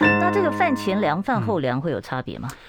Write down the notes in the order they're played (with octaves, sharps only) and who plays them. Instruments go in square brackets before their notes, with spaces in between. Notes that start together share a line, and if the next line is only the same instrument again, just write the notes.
[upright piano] G#2 A6 E7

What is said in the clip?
那这个饭前量、饭后量会有差别吗？